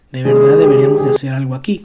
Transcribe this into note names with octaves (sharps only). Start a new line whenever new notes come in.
C3 D#3 G#3 D4 G#4
G4
G#4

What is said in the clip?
De verdad deberíamos de hacer algo aquí.